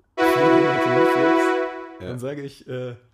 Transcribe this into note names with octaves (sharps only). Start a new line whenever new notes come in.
E4 F#4 B4